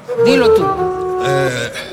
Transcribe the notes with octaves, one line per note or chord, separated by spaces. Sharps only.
B4
A#4
A4
G4
F#4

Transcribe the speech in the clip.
dilo tú, Eh,